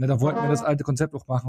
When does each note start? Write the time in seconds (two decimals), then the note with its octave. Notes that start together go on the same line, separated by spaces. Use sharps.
0.24 F#3
0.29 C#3
0.35 A#3